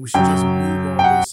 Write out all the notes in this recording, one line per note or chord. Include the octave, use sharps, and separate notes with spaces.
F#2 F#3 G5
G5
F#5